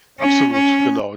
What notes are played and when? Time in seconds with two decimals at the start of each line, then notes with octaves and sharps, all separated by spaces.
0.20 C#4
0.53 C#4